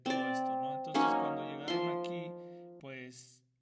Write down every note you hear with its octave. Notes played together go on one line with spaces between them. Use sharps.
C4 D5
F#3 A#3 C#4 D#4
F3 C6